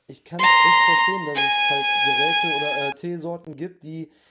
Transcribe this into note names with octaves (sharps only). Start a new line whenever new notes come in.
A#5 C6
G#5